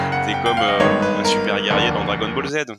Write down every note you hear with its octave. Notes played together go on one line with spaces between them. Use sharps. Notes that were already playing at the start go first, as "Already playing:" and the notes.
Already playing: F#1 F#2 C#3 G5
F#5
G5
G5
F5
D#5
G#1 G2 D#3 G#3 B3 C#5
B4
A#4
F1 D#2 D3